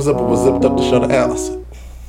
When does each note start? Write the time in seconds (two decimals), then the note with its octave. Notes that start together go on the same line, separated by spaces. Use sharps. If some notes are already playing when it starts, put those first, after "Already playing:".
0.12 B2 F#3
0.28 F#2
0.45 F#2
0.60 C#3 B3
0.77 F#4
0.93 B2
1.09 D#4
1.26 F#4